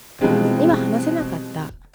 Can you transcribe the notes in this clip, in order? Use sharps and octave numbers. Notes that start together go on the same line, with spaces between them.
B2 E3 F3 G3 G#3 C4